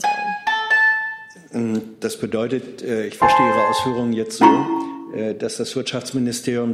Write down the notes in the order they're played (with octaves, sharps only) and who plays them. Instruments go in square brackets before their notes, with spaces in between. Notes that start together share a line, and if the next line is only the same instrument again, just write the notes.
[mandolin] G#5
A4
A5
[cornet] C5 [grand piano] G#5 A5 C6
[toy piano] C#4 E4 A#5 C#6